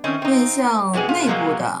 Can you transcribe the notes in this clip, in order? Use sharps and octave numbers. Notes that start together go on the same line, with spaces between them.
D#3 C4 C#4 D#5
C4 D#4
E3 G#3 B3 C4 G#4
B3 F4
C3 F3 F#3 G#3 A#3 B3